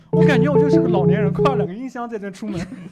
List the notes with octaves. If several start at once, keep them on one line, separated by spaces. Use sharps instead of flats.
F2 D3 F3 A4
A4
E4
F4
F2 D3 F3 G#4
G#4